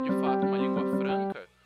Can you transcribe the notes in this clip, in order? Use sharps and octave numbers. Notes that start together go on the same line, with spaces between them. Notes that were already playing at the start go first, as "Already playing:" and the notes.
Already playing: C4
G3
G4
G3
C4
G3
G3
G4